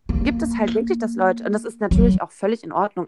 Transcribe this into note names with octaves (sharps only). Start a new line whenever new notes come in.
A#3
F#3